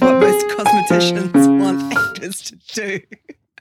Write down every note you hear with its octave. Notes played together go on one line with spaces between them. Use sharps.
C4
G#4
G#5
F3
C#3
F6